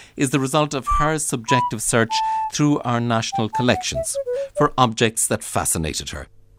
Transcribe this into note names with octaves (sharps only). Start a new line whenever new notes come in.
D6
B5
A5
G5
A5
F#5
E5
C#5
B4
C#5
D5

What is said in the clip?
is the result of her subjective search through our national collections for objects that fascinated her.